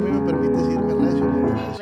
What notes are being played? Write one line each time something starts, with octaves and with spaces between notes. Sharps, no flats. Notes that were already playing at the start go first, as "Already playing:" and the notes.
Already playing: E2 G#3
C#3
E2
E2
G#3
C#3
E2
A2